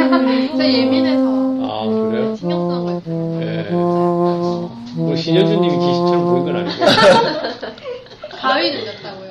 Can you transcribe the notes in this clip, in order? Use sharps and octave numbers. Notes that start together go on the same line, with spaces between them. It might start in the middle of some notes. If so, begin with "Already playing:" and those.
Already playing: C4
C4
A3
F3
E3
F3
E3
E3
F3